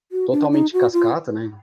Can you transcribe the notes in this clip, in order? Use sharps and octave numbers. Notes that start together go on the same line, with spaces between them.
F#4
D4
D#4
F#4
F4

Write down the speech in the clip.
totalmente cascata, né?